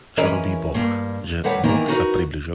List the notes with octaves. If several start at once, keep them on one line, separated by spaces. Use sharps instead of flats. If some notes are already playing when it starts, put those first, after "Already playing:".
E3 C#4 G#4 A#4 B4 D#5
G2 A#3
D#3 G3 A4 B4 C#5 F#5
D#3 E3 A#3 B3 D#4
D#4 F#4 A#4 B4